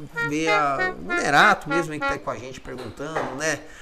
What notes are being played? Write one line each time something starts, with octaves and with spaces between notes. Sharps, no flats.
A#4
G#4
F#4
F4
F4
C#4
C#4